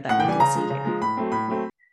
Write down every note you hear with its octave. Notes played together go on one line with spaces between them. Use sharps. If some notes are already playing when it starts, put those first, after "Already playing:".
A2 F#5
G5
E3 G3 G#5
C#3 A#5
F3 G#3
C#3
F3 G#3
A2 B5
F#3 A3 C4
A2 B5
F#3 A3 C4